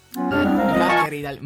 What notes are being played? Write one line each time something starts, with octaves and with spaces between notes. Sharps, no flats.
F#3 B3 C#4 F4
F2 G#3 D4 G4 C#5 F6
G3 G#3 B3 C4 D4 E4
C2 G#3 C4 C5 F5 A#5
F3 C4 F4 D#5
F4 F5 G#5 A5 C#6